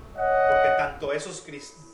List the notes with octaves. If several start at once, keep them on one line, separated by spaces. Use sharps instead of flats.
C#5 D#5 F#5